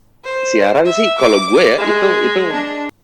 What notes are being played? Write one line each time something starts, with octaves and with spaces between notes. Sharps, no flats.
C5
E5
D6
G#3
D4